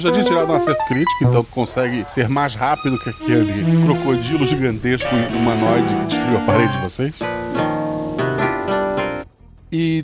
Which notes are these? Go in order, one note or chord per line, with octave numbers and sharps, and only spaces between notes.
B3
B4
G4
F4
D#5
A5
B6
B5
B2
D#6
D#4
E3
F4
F#4
C#5 D5 F5 G5
A3 E4 F#4 F#5
E3 G3
A#3 D4 F#5
C3 C#5 G5 C6
A#2 F3 B4
D#3 F3 C#4
C3 B3 F#4
D4 E4 F4 G4
G3 D4
C4 F4 A#4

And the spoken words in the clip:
já tinha tirado um acerto crítico, então tu consegue ser mais rápido que aquele crocodilo gigantesco humanoide que destruiu a parede de vocês? E